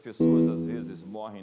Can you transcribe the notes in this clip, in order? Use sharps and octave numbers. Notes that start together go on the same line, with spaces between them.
E2